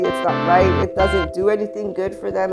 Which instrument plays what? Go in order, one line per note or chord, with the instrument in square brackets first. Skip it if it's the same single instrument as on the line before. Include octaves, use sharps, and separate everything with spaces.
[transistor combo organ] C4 G4
C3 A3 D4
[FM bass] F2
[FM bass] D2 [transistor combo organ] F4 C5 G5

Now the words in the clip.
It's not right. It doesn't do anything good for them.